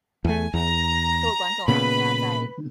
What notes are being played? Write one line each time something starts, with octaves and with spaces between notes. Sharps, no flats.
E2 A3 G#5
E2 A#5
A#2 C#3 B3 B4 B5